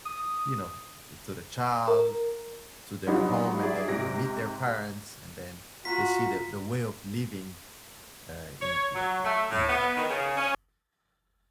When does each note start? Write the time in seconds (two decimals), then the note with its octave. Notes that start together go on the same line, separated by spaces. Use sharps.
0.05 D#6
1.88 A#4
3.07 F#3 G3 B3 D4 D#4 F4
3.62 G#4 D5 E5
3.87 G#2 C3 A#6 D7
5.85 F4 F#4 A#5 B6
8.61 C#5
8.95 F#3
9.24 A3
9.50 A2
9.68 B3
9.96 D#3
10.09 C#3
10.37 C#4